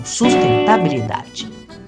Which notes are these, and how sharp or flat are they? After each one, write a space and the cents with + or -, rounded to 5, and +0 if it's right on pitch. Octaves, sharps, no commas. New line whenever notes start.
D4 +0 F#4 +0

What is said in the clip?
sustentabilidade.